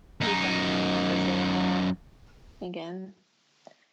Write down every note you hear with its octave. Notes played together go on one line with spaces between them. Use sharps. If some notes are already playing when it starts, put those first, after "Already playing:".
F#2 D#4